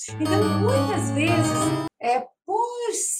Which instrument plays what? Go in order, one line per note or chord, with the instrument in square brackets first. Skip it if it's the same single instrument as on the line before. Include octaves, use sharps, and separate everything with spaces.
[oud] A2
[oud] G#2 [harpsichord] D#4
[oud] G2
[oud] G#2 [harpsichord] D4
[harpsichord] D4
C#4
[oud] A2
[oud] A#2 [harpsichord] D#4
[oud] C3 [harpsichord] D#4
[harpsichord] D#4
[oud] C#3 [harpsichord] E4